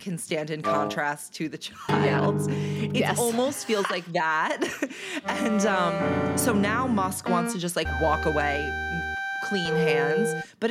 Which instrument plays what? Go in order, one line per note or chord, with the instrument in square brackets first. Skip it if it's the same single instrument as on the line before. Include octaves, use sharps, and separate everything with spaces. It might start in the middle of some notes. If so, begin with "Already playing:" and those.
[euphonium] G#2 [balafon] E5 D6
[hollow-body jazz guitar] G2 D3 D#3 D#4 G#4
[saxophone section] F2 G3
[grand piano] F#2 B2 D3
A#3
[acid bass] D#2 [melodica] G5
[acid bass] E3 [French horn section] A#4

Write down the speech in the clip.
can stand in contrast to the child. It Yes. almost feels like that. and um so now Musk wants to just like walk away clean hands, but